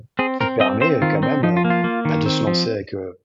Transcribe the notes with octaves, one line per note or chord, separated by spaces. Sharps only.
C4 G#4
C4 A#4
C4 D#5
C4 C5
D#3 F4
C4
F3 D#4
F4
A#3
F4
A#3
D#3
C4
F3